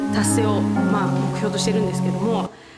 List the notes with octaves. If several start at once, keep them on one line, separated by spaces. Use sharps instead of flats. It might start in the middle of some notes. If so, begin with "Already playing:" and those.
Already playing: G#3 C#4
G#2
D#4
G#2 C#4
G#3
F#3 C4
C#3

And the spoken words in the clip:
達成を、まあ、目標としてるんですけども